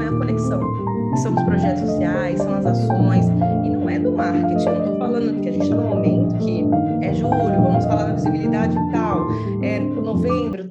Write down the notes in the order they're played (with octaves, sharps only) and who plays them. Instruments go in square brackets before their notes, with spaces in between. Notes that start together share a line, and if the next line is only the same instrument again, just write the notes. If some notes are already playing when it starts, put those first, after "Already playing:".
Already playing: [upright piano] D#2 D6
A#2
A3
C4
A2 C6
G3
A#5
A#3
C3 A5
F3
G5
F2
D3 F5
A3
D#5
D2
D3 C5
G3
D5
C4
A#2 F5
A3
G5
A#1
F2
D3
F5
A3
G2
F3
A3
G2 F5
F3
F5
A3 D#5
D3 D5
D#5
G3
A#3
D3
G3
G2
D5
A2 D#5
G3 D5
D#5
A#1
D3
A3
G2
D#3 F5
A#3
D#2
A2 F5
G5
G3 F5
D#5
A#1
F2 F5
D#5
D#3 F5
F1
D#3 G5
A#3
F2
D3 A5
F3
C6
D#2 D6
C6
A2
G3
C4
D3
A3
F2
D3 D6